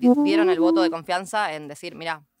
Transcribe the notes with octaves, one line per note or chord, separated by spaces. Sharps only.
B3
D4
E4
F#4
E4